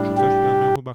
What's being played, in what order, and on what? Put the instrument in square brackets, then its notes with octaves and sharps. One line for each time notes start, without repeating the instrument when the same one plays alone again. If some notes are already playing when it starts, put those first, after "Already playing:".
Already playing: [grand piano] A2 G3 D4
[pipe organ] G4